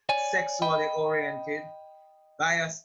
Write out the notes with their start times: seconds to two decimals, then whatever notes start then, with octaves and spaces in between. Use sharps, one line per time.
0.09 C#5 D5 G#5
0.62 D#5 G5 B5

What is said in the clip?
sexually oriented, biased